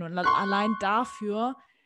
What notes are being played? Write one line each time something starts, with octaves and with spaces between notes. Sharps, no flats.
C6 C#6 F#6